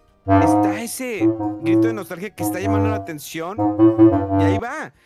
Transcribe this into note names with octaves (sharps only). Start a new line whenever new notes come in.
G2
G#2
A2
G#2
A2
G#2
G2
G#2
A2
A2
G2
G2